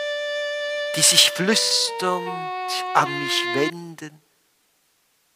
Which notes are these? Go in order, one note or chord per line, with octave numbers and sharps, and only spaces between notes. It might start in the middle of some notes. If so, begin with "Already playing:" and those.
Already playing: D5
B4
A#4
F#4
F4